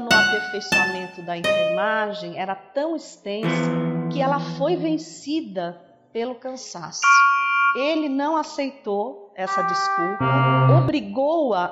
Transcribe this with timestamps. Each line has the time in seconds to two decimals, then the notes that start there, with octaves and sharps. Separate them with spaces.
0.11 F#5
0.72 A5
1.44 D#5
3.43 E3 F3 B3
7.02 C#6 F6 D7 F7
9.47 G4
10.20 C3 A#3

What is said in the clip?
no aperfeiçoamento da enfermagem era tão extensa que ela foi vencida pelo cansaço. Ele não aceitou essa desculpa, obrigou-a